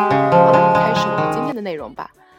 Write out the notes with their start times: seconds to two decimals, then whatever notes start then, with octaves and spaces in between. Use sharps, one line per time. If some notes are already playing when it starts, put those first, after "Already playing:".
Already playing: G#3 G4
0.10 C#3
0.32 F3
0.53 G#3
0.75 G#3
0.96 G#3
1.18 D#3